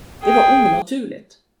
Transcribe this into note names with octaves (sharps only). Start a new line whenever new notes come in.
G#4 G5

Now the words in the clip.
Det var onaturligt.